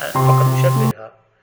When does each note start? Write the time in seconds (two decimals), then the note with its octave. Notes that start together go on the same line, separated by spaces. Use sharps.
0.15 C3 C6
0.46 C3
0.76 A3